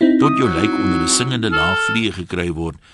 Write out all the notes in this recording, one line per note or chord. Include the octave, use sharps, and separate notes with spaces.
C4 D#4 E4
D#6
F#3
A4 F6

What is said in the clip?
tot jou lijk onder 'n singende laag vliee gekry word